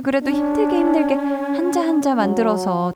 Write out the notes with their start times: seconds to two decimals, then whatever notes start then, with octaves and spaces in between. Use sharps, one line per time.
0.24 C#4 D4
2.21 F#3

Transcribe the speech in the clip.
그래도 힘들게 힘들게 한자 한자 만들어서